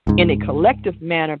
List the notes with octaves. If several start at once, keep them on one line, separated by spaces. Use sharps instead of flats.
C#2 G#2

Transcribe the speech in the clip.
in a collective manner,